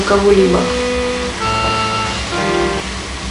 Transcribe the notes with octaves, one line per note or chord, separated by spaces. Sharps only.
B3
A2 A4 F6
D#3 F3 G3 F4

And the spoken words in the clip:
кого-либо.